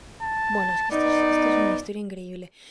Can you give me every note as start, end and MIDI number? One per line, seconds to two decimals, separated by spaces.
0.22 0.87 81
0.91 1.76 59
0.91 1.76 63
0.91 1.85 74